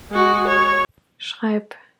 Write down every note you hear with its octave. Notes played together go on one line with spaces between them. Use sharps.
G#3 F#4
C#5